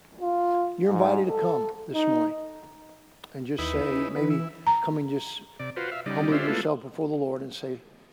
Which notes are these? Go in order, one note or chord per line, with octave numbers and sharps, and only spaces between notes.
F4
G#2
A4
D#4
D#2 D#4 E4 B4
C#4
E3 B4
E4
A#5
C3 D5
F4 F#4 B4 C5
E5 F5
C#3 G3 D#4 D5
C#4 D4 F4 G4 C5 E5
G#3 A3 B3 E4 F4 A4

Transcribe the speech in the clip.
You're invited to come this morning and just say, maybe come and just humbling yourself before the Lord and say,